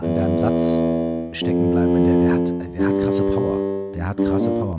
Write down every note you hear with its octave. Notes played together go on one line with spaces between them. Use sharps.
E2
F2
G2
G2
A#2